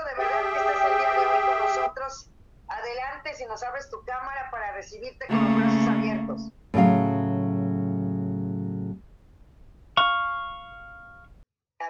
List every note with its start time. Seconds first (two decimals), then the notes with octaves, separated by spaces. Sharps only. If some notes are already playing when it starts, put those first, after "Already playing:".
0.18 G4 G#4 E5 G5
5.28 C#3 A3 A#3
6.74 A2 C#3 F#3 F5
9.97 F5 C#6